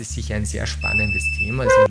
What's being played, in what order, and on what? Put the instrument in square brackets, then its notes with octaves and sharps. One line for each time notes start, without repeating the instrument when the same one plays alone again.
[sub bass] D2
[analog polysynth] E7
[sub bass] B1
[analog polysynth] B4 C5